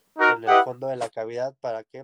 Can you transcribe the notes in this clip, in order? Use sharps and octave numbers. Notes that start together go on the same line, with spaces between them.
D#4 F#4 A#4
E4 G4 B4 D#5 F#5